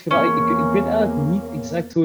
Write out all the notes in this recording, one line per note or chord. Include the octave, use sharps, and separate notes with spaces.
E2 A#3 C#4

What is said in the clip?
geval. Ik, ik weet eigenlijk niet exact hoe